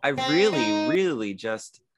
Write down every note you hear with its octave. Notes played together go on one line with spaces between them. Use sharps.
C4
D#4